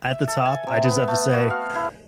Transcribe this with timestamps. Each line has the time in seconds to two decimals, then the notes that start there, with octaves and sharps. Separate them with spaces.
0.10 E5
0.28 A4
0.45 G#5
0.67 C3
0.84 B3
1.08 A3
1.33 F#4
1.50 F5
1.75 E4